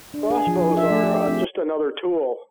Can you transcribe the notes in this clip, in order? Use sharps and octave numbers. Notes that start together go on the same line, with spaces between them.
D4
G#4
F3
F3
E5
A3
G4
C4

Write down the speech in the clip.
crossbows are uh, just another tool.